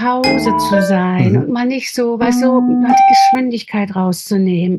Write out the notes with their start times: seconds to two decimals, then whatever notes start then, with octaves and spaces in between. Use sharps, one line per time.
0.24 D#2 A3 G#5 C7
0.46 B5
0.72 D5 G6
2.22 B3
2.89 G5